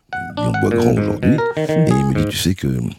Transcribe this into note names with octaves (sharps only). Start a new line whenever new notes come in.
F#5
D4
F#5
A#2
G#2
B2
A#4
D#3
D#3
G#4
G#2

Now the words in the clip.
Il me dit, on boit grand aujourd'hui. et il me dit, tu sais que